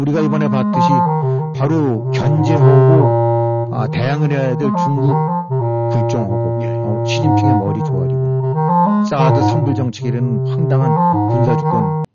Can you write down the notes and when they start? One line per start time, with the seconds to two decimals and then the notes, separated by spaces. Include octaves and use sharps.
0.08 G#3
0.74 F3
0.90 F3
1.07 D#3
1.23 C3
1.39 D#3
1.55 C3
1.72 A#2
2.04 C3
2.20 A#2
2.36 G#2
2.46 A#2
2.58 C3
3.01 A#2
3.66 A#2
3.77 C3
3.87 D#3
4.63 G#3
4.75 F3
4.96 C3
5.08 C3
5.12 D#3
5.28 F3
5.50 C3
5.61 A#2
6.25 A#2
7.23 G#2
7.40 G#2
7.66 D#3
7.77 D#3
7.88 C3
8.42 C3
8.54 D#3
8.69 F3
8.86 G#3
9.18 D#3
9.29 A#2
9.40 G#2
9.51 A#2
9.61 A#2
9.67 G#2
10.00 C3
10.17 C3
10.81 D#3
10.97 F3
11.14 G#2
11.29 A#2
11.46 D#3
11.63 D#3
11.71 F3
11.80 D#3